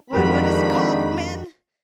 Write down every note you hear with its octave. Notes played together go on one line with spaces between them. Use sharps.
F2 D#3 G#3 D4 F#4 G4 A#4 B5